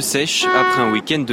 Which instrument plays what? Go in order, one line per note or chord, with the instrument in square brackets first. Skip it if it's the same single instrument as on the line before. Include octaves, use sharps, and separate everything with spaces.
[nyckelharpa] F#4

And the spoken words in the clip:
sèche après un week-end